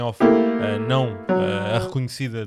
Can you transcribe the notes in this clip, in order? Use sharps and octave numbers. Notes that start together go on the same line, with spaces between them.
A3 A#3 E4 G4
F#3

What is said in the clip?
off, uh, não uh, a reconhecida